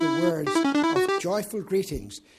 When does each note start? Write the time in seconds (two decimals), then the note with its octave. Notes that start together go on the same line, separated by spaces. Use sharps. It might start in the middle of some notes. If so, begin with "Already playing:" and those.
Already playing: E4
0.47 G4
0.55 E4
0.65 C#4
0.75 D4
0.84 E4
0.96 F#4
1.08 G4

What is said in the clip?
the words of joyful greetings